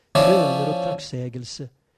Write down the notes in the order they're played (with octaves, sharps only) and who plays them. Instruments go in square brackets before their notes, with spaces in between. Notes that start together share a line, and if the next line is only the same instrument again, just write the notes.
[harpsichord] F3 C#4 E4 C#5 D5 E5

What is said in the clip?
böner och tacksägelse.